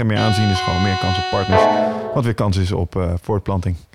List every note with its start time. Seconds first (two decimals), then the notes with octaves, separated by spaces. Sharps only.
0.16 F#4
0.55 C6
1.52 G#2 B2 A3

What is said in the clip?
En meer aanzien is gewoon meer kans op partners. Wat weer kans is op voortplanting.